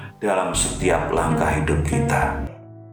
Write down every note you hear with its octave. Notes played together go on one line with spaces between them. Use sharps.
F1
D3
G#1
A#3
D#2
A#3
C#2